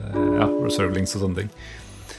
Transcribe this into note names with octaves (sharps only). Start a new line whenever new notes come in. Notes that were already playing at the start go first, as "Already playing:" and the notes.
D4 F4 G#4 D5 B5